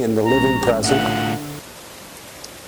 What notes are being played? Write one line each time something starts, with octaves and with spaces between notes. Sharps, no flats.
A#1 G#3 C#4 A#5
A2 D3 F4 F#5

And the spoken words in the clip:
in the living present.